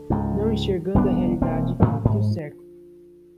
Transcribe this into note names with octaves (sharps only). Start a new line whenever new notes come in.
C#2 G#2
D#1 C2 B3 D4
E1 A#3 C4
A2 C#3 E3 A3
G#2